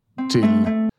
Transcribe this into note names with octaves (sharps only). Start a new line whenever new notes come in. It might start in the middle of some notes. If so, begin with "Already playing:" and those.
C4
A3
A3